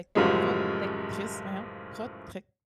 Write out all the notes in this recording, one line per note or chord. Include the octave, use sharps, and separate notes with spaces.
A1 F#2 C#3 F3 G3 G#3